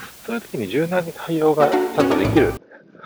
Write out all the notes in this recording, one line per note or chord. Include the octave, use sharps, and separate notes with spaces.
A#3 F#4 A4 B4 F#5
D4 F#4 A4 F5 A#5
B1 F#2 B3 C#4 F#4 F#6
D#4 G4 A4 A#4 C#5 D5
A#1 A2 C3 D5 C#7
G4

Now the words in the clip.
そういう時に柔軟に対応がちゃんとできる